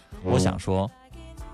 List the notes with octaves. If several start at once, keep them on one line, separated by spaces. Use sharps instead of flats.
F#2